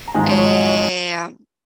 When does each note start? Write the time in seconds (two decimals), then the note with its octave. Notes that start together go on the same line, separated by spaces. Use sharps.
0.08 A#5
0.15 G#1 G#2 F3 G#3 D#4 G#5
0.30 C#5
0.45 D#5
0.56 D#5
0.60 C#5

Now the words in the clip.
é,